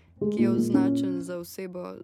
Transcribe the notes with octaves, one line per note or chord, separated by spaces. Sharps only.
G#3
A#2
A#2
C#4